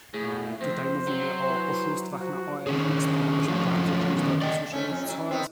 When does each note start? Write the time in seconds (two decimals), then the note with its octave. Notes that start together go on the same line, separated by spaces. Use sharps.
0.14 A2 G#4
0.61 F2 C4 C5
1.07 F#3 C4
1.49 E3
2.20 F3 F#4
2.67 D#3 C#4 G#4
3.48 F3 F#3 A3 C#4 F4 F#4
4.16 D#3 B3 C#4
4.42 D5 D#5 G5
4.73 G#2 A3 C#4
4.90 F2 C#4
5.04 A2 F#3
5.19 D4
5.31 D#3 B3 C4